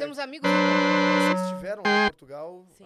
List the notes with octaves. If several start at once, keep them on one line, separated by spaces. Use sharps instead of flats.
F#3 D4 B4 C5
G#3 G5 C6